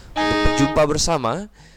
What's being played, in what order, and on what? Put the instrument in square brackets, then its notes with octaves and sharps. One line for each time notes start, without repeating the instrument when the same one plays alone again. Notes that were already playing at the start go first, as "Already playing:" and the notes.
[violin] D#4 [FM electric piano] G#4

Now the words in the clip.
untuk berjumpa bersama